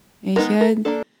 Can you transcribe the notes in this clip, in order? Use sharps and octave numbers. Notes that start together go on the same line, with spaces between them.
D#3 G#3 B3 D#4 A#4
A#4
A#3 D4 A4